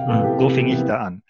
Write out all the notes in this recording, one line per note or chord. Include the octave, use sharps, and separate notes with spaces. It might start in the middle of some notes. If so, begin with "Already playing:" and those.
Already playing: C3 F5 G5
E3 B3 A4
G4
C3
E3 B3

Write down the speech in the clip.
Mhm. So fing ich da an.